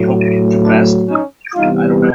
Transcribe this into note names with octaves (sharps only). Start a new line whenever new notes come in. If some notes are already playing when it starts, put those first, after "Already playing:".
Already playing: A2 F#3 A3
D4 E4
C#4 D#4
C3 E3 G3 B3 D#4 F4